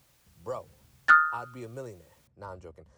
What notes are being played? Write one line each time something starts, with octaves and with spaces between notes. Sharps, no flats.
D#6 F6 F#6 A6